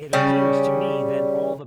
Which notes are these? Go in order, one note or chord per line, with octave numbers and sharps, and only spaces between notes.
C#3 G3 C#4